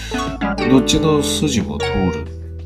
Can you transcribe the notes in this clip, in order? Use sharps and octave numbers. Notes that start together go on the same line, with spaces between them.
E2 B3 C#4 E5 C#6
F3 G3 G#3 C#4 F#5 F6
D3 G#3 F#4 G5
C3 A#4 C#5 F#5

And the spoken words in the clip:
どっちの筋も通る